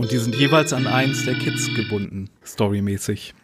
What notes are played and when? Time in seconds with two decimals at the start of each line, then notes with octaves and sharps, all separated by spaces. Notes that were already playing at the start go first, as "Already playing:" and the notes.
0.03 E4 A4 C5
0.33 D#3 E4 F4 A4
0.78 B2 D3 A#3 C#4 D4 E4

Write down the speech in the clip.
Und die sind jeweils an eins der Kids gebunden, storymäßig.